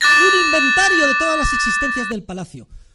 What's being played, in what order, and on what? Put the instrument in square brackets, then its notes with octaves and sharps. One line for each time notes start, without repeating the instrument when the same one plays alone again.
[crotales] D6 F#6 A6 A#6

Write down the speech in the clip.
un inventario de todas las existencias del palacio.